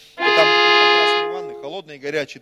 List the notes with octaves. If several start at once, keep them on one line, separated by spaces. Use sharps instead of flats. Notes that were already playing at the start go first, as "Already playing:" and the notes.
F4 G#4